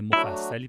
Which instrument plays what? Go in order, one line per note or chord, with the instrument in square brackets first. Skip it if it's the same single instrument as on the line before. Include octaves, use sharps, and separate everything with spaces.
[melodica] F#3 A3 D4 F#4 [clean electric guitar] E4